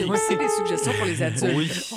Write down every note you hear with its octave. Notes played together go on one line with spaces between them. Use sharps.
A4
A4
A4
G#4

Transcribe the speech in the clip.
qu'il y a aussi des suggestions pour les adultes.